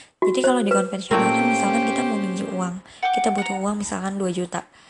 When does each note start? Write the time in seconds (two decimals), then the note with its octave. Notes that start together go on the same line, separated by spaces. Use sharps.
0.22 F#4
0.44 C5
0.71 B4
1.11 A#2 A3 A#3 C4 C#4 G4 C5 G5
3.03 F#5 G5 D6
3.38 F#5 A#5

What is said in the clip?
Jadi kalau di konvensional kan misalkan kita mau minjem uang, kita butuh uang misalkan 2 juta.